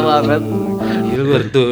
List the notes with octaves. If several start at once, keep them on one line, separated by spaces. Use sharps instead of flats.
D4
A2
A2
G3
G3
A2
G3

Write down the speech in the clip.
banget. Gilbert tuh.